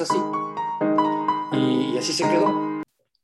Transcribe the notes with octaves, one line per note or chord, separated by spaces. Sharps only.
D#3 G#3 D#4 B5
C#6
A#5
D#3 G#3 D#4
B5
A#5
B5
D#3 G#3 D#4
D#3 G#3 D#4 A#5
B5